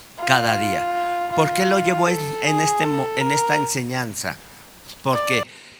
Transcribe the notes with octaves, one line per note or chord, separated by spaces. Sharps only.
F4
F4
A4
G#4
A4
A#4
D5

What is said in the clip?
cada día. ¿Por qué lo llevó en, este, en esta enseñanza? Porque